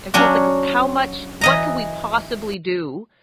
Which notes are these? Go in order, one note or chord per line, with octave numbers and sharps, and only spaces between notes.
F#3 C#4 D4 F#4
E3 D#5 A#5